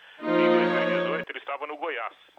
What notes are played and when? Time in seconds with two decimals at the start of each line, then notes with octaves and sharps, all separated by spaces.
0.21 F3 A#3 D#4 F4
0.63 C#5